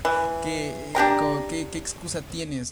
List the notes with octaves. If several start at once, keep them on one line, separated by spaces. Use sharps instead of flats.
E3
D4 G4 G5 A#5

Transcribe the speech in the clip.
¿Qué, qué, qué, excusa tienes,